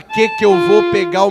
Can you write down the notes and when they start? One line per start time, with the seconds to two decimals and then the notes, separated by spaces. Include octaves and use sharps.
0.11 A5
0.50 F4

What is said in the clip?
que que eu vou pegar o